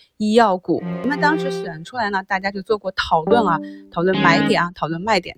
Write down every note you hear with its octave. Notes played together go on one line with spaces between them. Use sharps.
F#2 F3
G4
G3 D4
D#3 G#3 C#4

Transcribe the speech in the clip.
医药股。我们当时选出来呢，大家就做过讨论啊，讨论买点啊，讨论卖点。